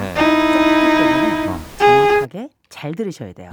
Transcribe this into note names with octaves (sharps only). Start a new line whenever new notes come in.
D#4 E4
G#4